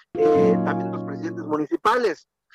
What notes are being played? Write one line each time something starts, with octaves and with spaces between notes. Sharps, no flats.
F4
D#4
A#2 F#3 A#3 C#4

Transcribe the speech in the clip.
eh, también los presidentes municipales.